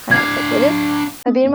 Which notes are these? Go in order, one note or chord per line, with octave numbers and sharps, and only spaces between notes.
D4 F5 G#6